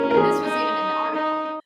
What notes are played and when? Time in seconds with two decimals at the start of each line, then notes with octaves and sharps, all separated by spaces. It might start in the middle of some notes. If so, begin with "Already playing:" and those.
Already playing: C#4 A#4 C#5
0.11 A#4
0.17 G#4
0.41 D#4
1.14 D#4